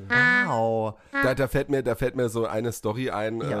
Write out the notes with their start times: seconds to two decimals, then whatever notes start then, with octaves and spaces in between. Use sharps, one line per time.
0.11 B3
1.14 C#4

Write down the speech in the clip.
wow. Da, da fällt mir, da fällt mir so eine Story ein Ja.